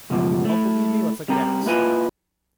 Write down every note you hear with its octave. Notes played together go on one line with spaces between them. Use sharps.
C#2 F#2 B2 F3 G3
A3 E4
G3 C4 A#5
A#3 E4 F4 B4 D#5 G#5